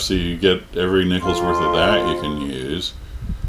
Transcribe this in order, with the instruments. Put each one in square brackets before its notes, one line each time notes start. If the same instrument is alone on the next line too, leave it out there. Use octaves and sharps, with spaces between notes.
[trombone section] F2 [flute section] F4 C6